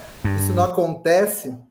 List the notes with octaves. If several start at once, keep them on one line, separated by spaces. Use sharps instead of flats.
G2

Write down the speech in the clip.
isso não acontece,